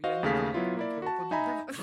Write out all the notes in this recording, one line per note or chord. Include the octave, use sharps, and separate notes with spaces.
F#4 C5 D#5 F5
D#2 C#3 A3 G#4 F5 B6
F#3 B3 E4 F4 C#5
A#3 E4 D5
F#4 A5
D#4 E5 G#5 A#5 B5